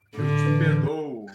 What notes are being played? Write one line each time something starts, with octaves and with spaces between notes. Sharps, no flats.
A2 D3
E3 D4 B4